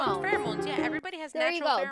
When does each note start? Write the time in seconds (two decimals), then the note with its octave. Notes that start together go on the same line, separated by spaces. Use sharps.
0.06 D2 G4
0.32 G#4
0.45 D3 F3
0.58 G4
0.78 D#4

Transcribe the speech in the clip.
pheromones. Pheromones. Yeah, everybody has there you natural go pheromones.